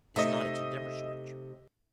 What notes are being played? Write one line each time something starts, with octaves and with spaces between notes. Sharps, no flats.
C3 A3 D#4 D#5 E5